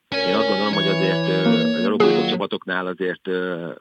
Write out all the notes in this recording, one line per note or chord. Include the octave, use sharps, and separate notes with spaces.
D2 C#4 A#4 C#5 G#5
E3 C#5
A#3
D#3 F#3 F4 G#4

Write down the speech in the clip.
én azt gondolom, hogy azért az európai top csapatoknál azért